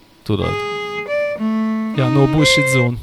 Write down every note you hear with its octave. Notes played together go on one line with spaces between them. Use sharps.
G#4
D5
A3
D#4
C5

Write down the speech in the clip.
tudod. Ja, no bullshit zone.